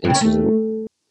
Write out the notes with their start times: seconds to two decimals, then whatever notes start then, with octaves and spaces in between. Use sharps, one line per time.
0.04 G2
0.10 C#3
0.15 C#4
0.21 A3